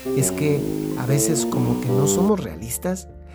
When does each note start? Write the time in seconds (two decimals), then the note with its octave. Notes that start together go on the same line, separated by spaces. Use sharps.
0.05 C3
0.19 F#2
0.55 G#1
1.08 A2
1.29 A#2
1.52 B1
1.88 G2